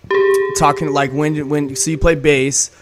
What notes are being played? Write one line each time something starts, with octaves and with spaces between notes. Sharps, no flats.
G4 G#4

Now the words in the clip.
talking like when did when so you play bass.